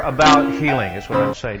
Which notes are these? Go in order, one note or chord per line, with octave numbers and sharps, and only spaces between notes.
C#4 E4 F4 A#4 C#5
E5 F#5 G5
B1 C#3 C5 B5 E6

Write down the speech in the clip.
About healing is what I'm saying.